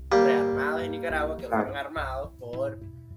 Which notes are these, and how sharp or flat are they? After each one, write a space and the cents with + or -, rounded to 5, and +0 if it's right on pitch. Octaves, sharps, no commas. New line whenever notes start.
G3 +0 A#3 +0 G4 +0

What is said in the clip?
rearmados en Nicaragua, que fueron armados por